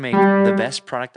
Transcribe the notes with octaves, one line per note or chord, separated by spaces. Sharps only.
G3